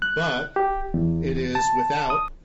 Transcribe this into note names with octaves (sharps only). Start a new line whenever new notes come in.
F#6
G4
E2
A5
D#6